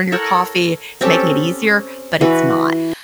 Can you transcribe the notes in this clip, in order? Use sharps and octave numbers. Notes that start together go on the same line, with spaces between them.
A4 A#4 C#5 F#5
C4 C#4 G4 A4
E3 F#4 B4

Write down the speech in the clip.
in your coffee is making it easier, but it's not.